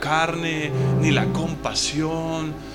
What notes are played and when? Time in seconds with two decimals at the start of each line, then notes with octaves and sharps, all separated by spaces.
0.21 D3
0.68 C3 E3 F#3 G3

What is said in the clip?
carne ni la compasión.